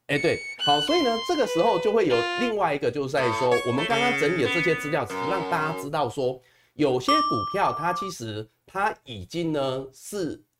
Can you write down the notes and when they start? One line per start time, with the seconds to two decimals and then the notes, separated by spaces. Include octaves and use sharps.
0.15 C#7
0.60 F#6
0.89 C6
1.47 B4
2.10 F4
3.17 A2
3.51 C#5
3.78 A3
3.90 C#3
4.45 B3
5.10 F#2
7.08 D6